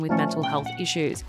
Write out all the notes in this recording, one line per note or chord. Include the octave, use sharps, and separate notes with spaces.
A#2 F3 A3 C#4
G5
F#5